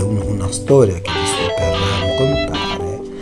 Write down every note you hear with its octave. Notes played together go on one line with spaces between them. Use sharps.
A#2 D4
C#4 C5
E5
F3 G3
E5
G3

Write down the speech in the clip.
un, una storia che vi sto per raccontare